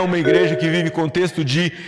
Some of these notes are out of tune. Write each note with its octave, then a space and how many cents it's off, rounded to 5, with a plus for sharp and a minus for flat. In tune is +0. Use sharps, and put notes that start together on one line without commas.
F#4 +0 A4 +0 D#5 +0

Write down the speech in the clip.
uma igreja que vive contexto de